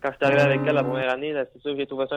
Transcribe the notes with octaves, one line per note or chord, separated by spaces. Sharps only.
C#3 C4 D4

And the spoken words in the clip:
Quand je suis arrivé avec elle la première année c'est sûr que j'ai trouvé ça